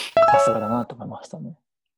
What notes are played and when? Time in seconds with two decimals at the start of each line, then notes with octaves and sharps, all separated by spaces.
0.17 E5
0.22 E6
0.28 G#5
0.34 C#5